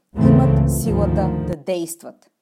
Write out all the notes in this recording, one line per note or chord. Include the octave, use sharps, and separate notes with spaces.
D#2 G#2 C#3 E3 A3 C4
C#2
D2 G#2 D#3 F3